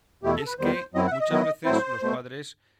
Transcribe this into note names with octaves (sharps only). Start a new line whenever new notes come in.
E2 B2 A3 E4 G4
A4
B4
E2 D#3 G3 B3 C5
F#2 F#3 C4 E4 D#5
F#5
E5
D#5
D#3 F#3 B3 E4
A2 F#3 C4 E4 C5
B2 A3